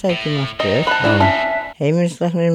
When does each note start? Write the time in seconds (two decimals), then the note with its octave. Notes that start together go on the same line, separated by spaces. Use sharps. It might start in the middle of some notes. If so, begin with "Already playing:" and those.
0.10 A2
0.60 C4 D#4 D#5
0.87 A5 B5 F#6
1.04 D4 E4
1.20 C#4 E5 G#5 A5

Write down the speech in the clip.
sækja um aftur. Já, heimilisleiknir